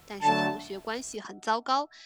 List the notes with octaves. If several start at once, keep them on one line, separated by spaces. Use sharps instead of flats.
D3 F#3 A3 A5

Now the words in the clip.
但是同学关系很糟糕，